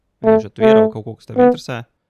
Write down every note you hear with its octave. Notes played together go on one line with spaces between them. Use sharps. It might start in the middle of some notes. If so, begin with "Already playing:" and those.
A3
A3
B3